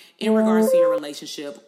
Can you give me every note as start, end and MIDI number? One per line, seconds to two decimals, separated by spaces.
0.23 0.63 57
0.67 0.95 72